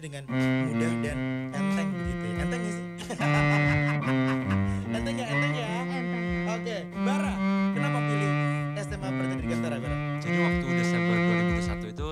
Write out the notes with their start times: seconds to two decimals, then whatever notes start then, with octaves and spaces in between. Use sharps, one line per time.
0.30 C3
0.71 A#2
1.13 C3
1.54 G3
1.96 F3
3.20 D3
4.03 C3
4.45 G2
4.86 A#2
5.28 D3
5.70 F3
6.94 G3
7.36 G3
7.77 D3
9.02 C3
9.43 A#2
9.85 D3
10.26 F3
10.67 F3